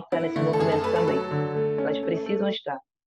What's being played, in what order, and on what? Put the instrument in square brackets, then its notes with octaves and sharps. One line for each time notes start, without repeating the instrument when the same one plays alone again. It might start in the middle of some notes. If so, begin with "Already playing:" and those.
[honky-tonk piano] B3 [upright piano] E4
[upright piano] D3 [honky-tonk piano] A3
[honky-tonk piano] A4
[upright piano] F#2 [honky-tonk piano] G#4
[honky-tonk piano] A4
[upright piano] A3 [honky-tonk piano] B4
[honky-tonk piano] A4
[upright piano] F#3 [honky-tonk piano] A4
[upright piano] D3
A3
C#4
A3
A3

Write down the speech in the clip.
que estar nesse movimento também. Elas precisam estar,